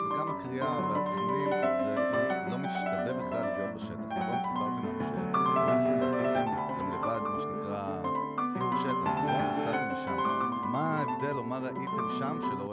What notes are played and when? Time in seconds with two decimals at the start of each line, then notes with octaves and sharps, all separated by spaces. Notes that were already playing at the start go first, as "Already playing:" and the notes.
Already playing: E3 G3 D4 C6 D6
0.11 D4 C6
0.27 F#2 B5
0.44 B3
0.61 D3 C6
0.73 C6
0.78 F#3
0.83 C6
0.95 D4 B5
1.06 C6
1.12 G3
1.17 C6
1.29 G3 B5
1.40 B5
1.46 D4
1.51 F#5
1.62 C4 E5
1.79 C4
1.96 C4 D5
2.13 C2 D5
2.30 F#3 F#5
2.46 F#3
2.64 F#3 G5
2.75 F#5
2.81 D4
2.86 E5
2.98 B3 D5
3.09 C5
3.14 F#2
3.20 B5
3.31 F#2 E5
3.43 D5
3.48 F#2
3.54 D5
3.65 A2
3.82 A2
3.99 A2
4.10 G5
4.16 F#3
4.21 F#5
4.32 F#3 G5
4.44 B5
4.50 B2
4.56 C6
4.66 B2
4.83 A3
5.00 D2
5.17 F#3
5.34 C3 D6
5.46 C6
5.51 C3 E5
5.68 B2 E5
5.85 C2
6.01 B2 C5
6.13 D5
6.19 C2
6.24 E5
6.35 D2 G5
6.47 A5
6.52 D2
6.58 B5
6.69 C4 B5
6.80 B5
6.86 D3
6.91 C6
7.02 D4 D6
7.14 C6
7.20 A3
7.25 D6
7.37 D3
7.53 A3
7.70 A3
7.87 D3
8.04 C4 C6
8.15 B5
8.21 C4
8.38 B3 D6
8.55 F#3
8.61 C6
8.72 C3 B5
8.88 C3 C6
9.05 D2 A5
9.17 A5
9.23 D3 G5
9.39 D2
9.56 D3
9.73 C4 F#5
9.90 C4
10.07 G3 B5
10.18 C6
10.24 A2 D6
10.29 C6
10.40 B2 D6
10.52 C6
10.57 B2
10.63 B5
10.74 B2 C6
10.86 C6
10.91 A3
10.97 B5
11.08 C3 A5
11.20 B5
11.25 C3
11.31 B5
11.42 C3
11.59 C3
11.75 F#3 B5
11.87 C6
11.93 A3
11.98 D6
12.09 B2
12.27 F#3
12.43 C3 B5